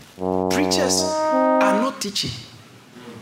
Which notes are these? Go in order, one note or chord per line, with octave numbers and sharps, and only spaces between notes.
F#2
D#4
C4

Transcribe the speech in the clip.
preachers are not teaching.